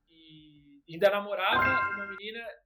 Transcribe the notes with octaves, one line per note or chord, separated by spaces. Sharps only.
C6 F6 G6 C7 E7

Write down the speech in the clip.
E ainda namorava uma menina